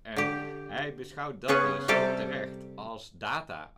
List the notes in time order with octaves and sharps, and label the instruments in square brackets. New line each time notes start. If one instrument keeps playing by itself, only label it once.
[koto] D3 G4
C#3 B3 C#4 G#4 F#5
C3 G3 G4 A4 C5